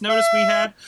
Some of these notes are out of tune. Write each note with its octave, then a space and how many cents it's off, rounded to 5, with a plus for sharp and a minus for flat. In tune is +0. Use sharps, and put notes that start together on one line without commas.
E5 +30